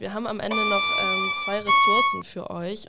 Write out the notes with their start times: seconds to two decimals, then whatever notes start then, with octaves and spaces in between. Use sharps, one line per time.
0.52 D6
1.68 C#6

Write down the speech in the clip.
Wir haben am Ende noch ähm, zwei Ressourcen für euch.